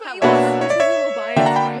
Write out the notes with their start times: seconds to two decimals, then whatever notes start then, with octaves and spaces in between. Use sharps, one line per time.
0.22 B2 A#3 D4 F#4 B4 C#5 E5
0.61 C#5
0.70 D5
0.80 C#5 E5
1.36 D3 A#3 D4 F#4 E5 G5
1.46 F#5 A#5
1.56 G5 B5